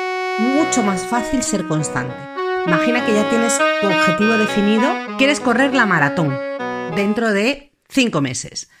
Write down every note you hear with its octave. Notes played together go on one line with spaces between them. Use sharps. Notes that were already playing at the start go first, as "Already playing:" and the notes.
Already playing: F#4
B2 F#3
D#4
D#4
F#2 D#3 F#3 B3
C#4
F#4
D#4
G#2 D#3 F#3 C#4
D#4
D#4
B2 F#3 D#4
C#4
B3
G#3
G#2 D#3 F#3 B3
F#4
C#4
C#4
B2 F#3 B3
G#3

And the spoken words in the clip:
mucho más fácil ser constante. Imagina que ya tienes tu objetivo definido, quieres correr la maratón dentro de cinco meses.